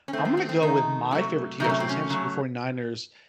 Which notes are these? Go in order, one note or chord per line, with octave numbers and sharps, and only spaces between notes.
C#4
D#3 A3 C4
C4
C4
C4
D#3 A3 D#4
C3 F#3 A3
C3 F#3 A3 D#4
C#4
C4
C#4
C#3 F#3 A3